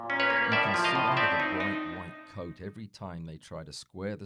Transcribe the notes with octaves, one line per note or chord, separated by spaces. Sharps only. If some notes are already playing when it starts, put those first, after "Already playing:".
Already playing: A#2
C#4
B4 C#5
A#3
A2 D5 E5
F3
D#5 F5
A2
C4 D5 E5
D#4
D#4